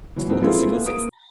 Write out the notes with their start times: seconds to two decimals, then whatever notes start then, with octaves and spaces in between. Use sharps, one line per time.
0.16 E3 F#3
0.28 G#2 F3 B3 C4 D#4
0.42 A#3 C4 E4 F4 G#4 A4
0.72 B3
0.85 A#3 D#6 D7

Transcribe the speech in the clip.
Foda-se vocês.